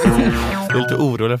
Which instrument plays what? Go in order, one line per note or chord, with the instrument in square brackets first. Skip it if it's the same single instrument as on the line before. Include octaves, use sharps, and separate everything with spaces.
[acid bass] F#1 [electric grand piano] A#2
[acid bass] C2
G3
[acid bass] B2 [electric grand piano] F#6